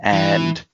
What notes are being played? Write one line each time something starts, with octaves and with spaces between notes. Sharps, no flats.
E3